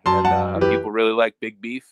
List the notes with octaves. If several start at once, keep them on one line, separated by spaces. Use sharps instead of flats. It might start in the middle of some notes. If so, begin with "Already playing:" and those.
F#2 A5 C6
F#5 A5
F#2
E3
G4 B4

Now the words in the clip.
And uh, people really like Big Beef.